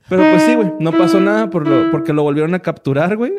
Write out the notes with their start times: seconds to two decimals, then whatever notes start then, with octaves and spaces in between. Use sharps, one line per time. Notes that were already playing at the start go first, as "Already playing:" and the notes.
0.19 D#4
0.92 E4
1.65 E4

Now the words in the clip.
Pero pues sí, güey, no pasó nada por lo, porque lo volvieron a capturar, güey.